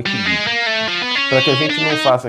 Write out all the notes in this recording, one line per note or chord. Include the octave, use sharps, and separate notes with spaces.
G3
G#3
A#3
A3
F3
B3
C#4
D4
D#4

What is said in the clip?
equilíbrio. Para que a gente não faça